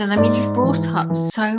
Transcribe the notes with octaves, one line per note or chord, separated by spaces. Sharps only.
G#2 D5
E3
E3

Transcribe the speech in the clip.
And I mean, you've brought up so